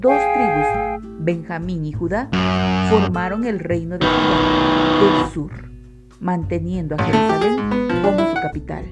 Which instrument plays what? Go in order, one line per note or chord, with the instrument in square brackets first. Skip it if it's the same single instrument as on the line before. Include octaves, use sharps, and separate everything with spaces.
[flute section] G#4 F5 G5 G#5
[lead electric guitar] F#2
D#3 B3
[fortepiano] A1
A3
G4
G#4
G#2
B3
F3
D4
E4
F#5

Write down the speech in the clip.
dos tribus, Benjamín y Judá, formaron el reino de Judá del sur, manteniendo a Jerusalén como su capital.